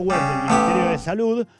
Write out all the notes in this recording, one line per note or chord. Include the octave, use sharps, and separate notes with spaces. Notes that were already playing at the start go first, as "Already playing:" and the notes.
C#3 G3
A1 B3 G4 B5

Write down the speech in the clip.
web del Ministerio de Salud